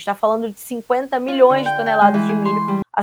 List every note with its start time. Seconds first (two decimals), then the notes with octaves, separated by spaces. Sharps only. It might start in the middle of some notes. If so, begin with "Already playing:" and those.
1.28 F4
1.50 D3
1.66 G5
1.86 G5
2.01 G#3
2.14 E3
2.29 G#4
2.45 C6
2.68 G3